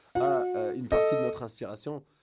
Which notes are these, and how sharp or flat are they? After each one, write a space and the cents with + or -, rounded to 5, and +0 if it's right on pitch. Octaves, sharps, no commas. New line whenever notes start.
F#4 -35 F#5 -40
A4 +0 D#5 +0